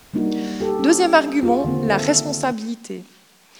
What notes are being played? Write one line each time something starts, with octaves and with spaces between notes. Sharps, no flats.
G3 A#3 D4 D#4 F#4
G4 A4
C#4
F4 F#4 G#4
D3 D#3 A#3 C4
A4 E5